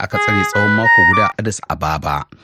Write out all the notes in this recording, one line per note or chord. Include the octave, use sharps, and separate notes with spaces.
G#4
B4
A#5
D6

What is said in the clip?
aka tsare tsawon mako guda a addis ababa